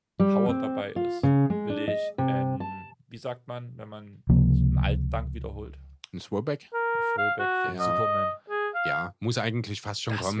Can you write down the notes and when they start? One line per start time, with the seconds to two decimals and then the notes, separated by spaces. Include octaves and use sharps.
0.19 G3
0.49 C4
0.96 F4
1.23 C#3
1.50 G#3
1.70 D4
1.88 D#5
2.18 C3
2.60 A5
4.29 C#2 C3 F3 A#3
6.74 A#4
7.18 F5
7.39 F#4
7.80 D#5
8.50 G#4
8.75 F5